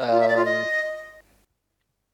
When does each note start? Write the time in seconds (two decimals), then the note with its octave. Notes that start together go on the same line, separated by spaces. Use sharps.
0.12 F4
0.20 E5
0.28 D5
0.37 F4
0.45 D#5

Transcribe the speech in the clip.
ehm,